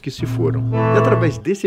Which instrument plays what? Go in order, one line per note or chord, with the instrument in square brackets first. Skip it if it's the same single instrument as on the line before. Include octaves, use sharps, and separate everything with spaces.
[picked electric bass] D#1 A#2 C4
[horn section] E3 A3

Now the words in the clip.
que se foram. E através desse